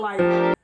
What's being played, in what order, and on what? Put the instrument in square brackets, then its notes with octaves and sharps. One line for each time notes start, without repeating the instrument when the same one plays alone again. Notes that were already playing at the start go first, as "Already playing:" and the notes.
[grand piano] F3 [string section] A3 D4 G4 A#4